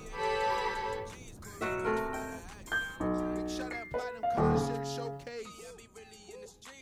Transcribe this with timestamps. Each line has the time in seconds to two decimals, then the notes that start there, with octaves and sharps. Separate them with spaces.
0.13 G4 A4 B4 C#5 B5
1.61 B2 F#3 F#4 E5
1.84 C3 A3 A#4
2.13 G5
2.72 G6
3.00 B1
3.71 C7
3.94 B4
4.23 F5
4.38 D#1
4.55 C#3